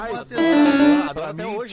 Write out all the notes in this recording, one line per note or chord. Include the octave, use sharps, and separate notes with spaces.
E4
D4
C#4
D4